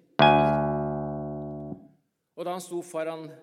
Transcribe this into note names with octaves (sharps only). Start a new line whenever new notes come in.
D2 G#5